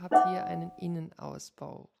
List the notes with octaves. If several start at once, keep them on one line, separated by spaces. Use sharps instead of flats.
D#4 C5 E5 F#5 D6